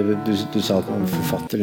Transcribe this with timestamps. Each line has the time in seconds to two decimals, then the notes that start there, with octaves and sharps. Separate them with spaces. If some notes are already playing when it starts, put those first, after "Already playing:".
Already playing: E4
0.13 D3
0.38 E4
0.62 A#2
0.88 G3 A#3
1.00 F#3
1.12 E2 E3
1.25 D3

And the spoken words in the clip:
du, du, sa at man er forfatter